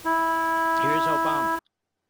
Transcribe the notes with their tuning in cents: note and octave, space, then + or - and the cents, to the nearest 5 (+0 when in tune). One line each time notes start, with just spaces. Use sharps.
E4 -10